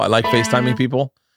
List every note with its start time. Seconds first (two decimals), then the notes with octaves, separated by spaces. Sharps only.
0.24 A3 B5